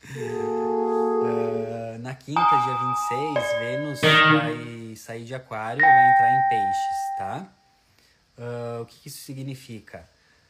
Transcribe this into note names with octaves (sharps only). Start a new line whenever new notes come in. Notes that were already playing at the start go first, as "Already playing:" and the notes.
A#3 F#4 G#4 A4
G#5 A#5 D#6
D5
D#3
G5 A#6